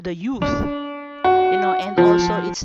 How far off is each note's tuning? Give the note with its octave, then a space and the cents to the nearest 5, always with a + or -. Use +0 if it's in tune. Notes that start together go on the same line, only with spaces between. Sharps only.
D4 -35
F#4 +5
F3 +5